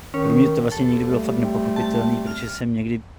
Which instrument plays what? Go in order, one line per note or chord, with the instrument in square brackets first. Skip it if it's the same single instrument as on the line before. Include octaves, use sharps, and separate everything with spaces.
[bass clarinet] D#3 [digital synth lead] C#4
[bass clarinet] D#2 [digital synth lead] A4
[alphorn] G3 [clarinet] A3
[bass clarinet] C4
[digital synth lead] A5
F6